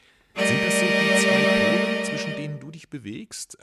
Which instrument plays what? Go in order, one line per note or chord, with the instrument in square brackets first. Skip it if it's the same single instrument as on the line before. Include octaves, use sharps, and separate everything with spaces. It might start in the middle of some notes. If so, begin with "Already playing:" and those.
[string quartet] G3 A3 A#4 D5 D#5